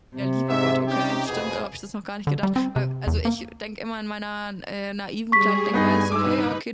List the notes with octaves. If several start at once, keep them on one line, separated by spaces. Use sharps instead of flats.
C3
G#2 E5
C#4 D#4 G4
F2 B2 G#4
D3
G3
C4
C3
E2
A#3
G3 G#4 C#6 B6
G2 B3 D#4 G#4 G#5
D#4 B4 D6 E6